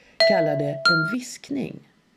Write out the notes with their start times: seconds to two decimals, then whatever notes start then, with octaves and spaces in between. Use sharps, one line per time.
0.20 E5
0.85 F6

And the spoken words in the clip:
kallar det en viskning.